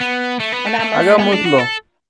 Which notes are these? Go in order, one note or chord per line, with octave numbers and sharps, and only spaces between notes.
B3
A3
B3
A3
A3
B3
D4
F#4
A4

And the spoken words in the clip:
O nada más. Hagámoslo.